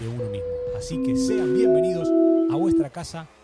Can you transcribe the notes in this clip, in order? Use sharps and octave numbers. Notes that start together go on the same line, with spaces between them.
B4
B4
C4
F#4
E5
E4
E4